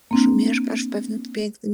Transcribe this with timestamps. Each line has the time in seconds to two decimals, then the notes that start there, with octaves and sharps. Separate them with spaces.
0.11 A#3 C4 D4